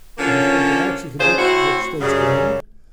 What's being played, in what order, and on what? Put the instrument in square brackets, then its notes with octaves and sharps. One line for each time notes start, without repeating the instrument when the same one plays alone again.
[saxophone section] D3 F3 A#3 C#4
D#2 C#3 D4 F4 G#4 C5
A2 C4 E4 F#4
F#2 C#3 G3